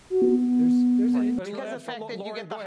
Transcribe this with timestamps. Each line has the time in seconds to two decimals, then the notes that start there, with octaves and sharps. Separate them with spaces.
0.10 F#4
0.22 B3
0.35 B3